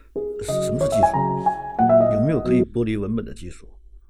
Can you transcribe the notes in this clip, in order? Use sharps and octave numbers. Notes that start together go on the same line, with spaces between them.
G#4
C#3 F#3 D#5
C#5
E5
G#5
C#3 F#3 A#5
G#5
A#2 F#3 F#5
E5
D#5
B2 F#3